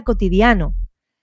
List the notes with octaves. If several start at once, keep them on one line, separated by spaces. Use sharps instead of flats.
E1